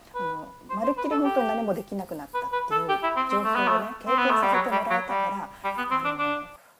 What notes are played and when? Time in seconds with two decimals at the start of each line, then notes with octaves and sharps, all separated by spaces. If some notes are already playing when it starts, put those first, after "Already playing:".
0.15 B4
0.70 C5
0.83 C5
0.97 B4
1.11 A4
1.24 G4
2.34 B4
2.53 B4
2.71 A4
2.89 G4
3.03 E4
3.16 C4
3.31 C4
3.44 A3
3.56 B3
3.68 A3
4.07 C4
4.18 B3
4.31 A3
4.42 G3
4.54 F#3
4.72 G3
4.90 F#3
5.09 G3
5.64 G3
5.78 B3
5.91 C4
6.05 D4
6.19 D4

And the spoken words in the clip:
あのまるっきり本当に何もできなくなったっていう状況をね経験させてもらえたからあの